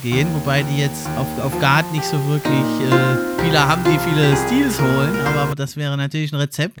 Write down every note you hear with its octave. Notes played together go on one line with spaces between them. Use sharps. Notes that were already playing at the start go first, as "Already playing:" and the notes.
D#2
D#2
D#2
F3
G4
A#2 D#4
C4 F4
C2 G4
F3 F4
G4
C2 G#4
A#2 A#4
A#4
C2 C5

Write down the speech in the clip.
gehen, wobei die jetzt auf, auf Guard nicht so wirklich äh, Spieler haben, die viele Steals holen, aber das wäre natürlich ein Rezept.